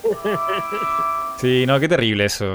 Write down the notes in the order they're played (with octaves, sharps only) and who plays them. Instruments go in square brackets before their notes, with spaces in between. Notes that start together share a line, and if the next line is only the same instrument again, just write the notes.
[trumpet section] E4 E5 D6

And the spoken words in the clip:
Sí, no, qué terrible eso.